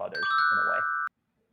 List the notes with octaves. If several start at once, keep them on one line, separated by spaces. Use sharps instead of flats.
G6
D6
E6
F#6